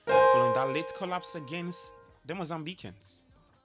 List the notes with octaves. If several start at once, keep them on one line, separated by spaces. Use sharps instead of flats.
A#4 C5 G#5